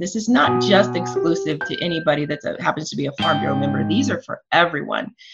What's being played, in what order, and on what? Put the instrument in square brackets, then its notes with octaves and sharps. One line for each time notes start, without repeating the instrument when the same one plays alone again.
[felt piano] B2 G#5 D#6
G4
G6
[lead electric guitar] G#2 G5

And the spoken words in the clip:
This is not just exclusive to anybody that uh, happens to be a Farm Bureau member. These are for everyone.